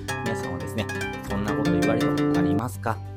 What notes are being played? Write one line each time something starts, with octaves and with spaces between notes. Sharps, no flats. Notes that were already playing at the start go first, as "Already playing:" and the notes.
C3 G#5
G3
C4
C3
C3
G#5
G3
G5
C4
C3
D3
F3
C4 G5
D3
D3
F3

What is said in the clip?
皆さんはですね、そんなこと言われたことありますか？